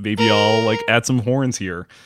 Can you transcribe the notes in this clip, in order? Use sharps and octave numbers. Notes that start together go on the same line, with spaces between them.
A#4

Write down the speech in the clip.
Maybe I'll like add some horns here.